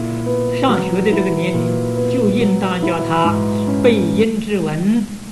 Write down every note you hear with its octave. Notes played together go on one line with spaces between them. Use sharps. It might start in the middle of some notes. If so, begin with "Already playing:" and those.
Already playing: A#2 E4
B3
F#3
E4
A#2
B3
F#3
E4
G#2
C#4